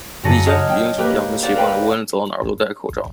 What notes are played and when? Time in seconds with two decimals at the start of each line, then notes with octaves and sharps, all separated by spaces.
0.23 F#2 C#3 D4 A#6 C#7 D#7
0.46 C5 C#5 D#5 F#5 F6 G6
0.69 G5
0.98 A#3 G4 A#4 B4
1.43 C5 D5 F5 F#5
1.55 A#4 B4 G5